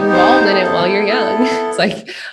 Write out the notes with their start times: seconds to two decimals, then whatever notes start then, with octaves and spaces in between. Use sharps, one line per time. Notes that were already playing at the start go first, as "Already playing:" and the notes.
Already playing: B3 D#4 G4
0.13 C5
0.44 B3 E4 A4
1.07 B3 E4 A4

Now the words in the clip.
mm-hmm. involved in it while you're young it's like